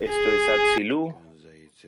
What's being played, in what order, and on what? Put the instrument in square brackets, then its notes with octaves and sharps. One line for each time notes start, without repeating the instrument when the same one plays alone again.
[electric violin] G#4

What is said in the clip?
esto es Atzilú.